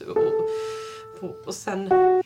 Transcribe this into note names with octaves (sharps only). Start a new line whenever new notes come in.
A4
F#4